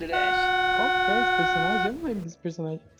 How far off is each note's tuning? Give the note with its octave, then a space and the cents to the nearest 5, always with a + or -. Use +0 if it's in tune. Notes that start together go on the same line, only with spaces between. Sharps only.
F#4 -35 F#5 +10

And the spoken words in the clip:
dele é Ash. Qual que é esse personagem? Eu não lembro desse personagem.